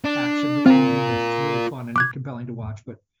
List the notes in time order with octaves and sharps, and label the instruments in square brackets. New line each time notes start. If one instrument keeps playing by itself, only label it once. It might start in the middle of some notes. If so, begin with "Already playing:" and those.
[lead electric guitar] D4
[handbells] C4 [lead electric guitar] F4 A#4
[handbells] D6 F#6 G#6